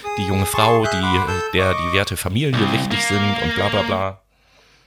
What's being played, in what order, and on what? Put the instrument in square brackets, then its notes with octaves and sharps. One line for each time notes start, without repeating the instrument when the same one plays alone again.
[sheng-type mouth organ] G#4 D#6
G#4 A5 C6 C#6
G#4 E5 F#6 G6
F#5 B5 C6 D6
A4 E6 G6
D#5 C#6 D6
[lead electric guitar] C2
A#3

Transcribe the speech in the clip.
die junge Frau, die der die Werte Familie wichtig sind und bla bla bla.